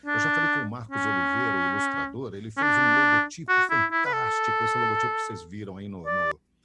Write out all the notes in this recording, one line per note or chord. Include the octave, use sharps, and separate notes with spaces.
D4
C#4
C#4
D4
F#4
E4
E4
B4
A4
D5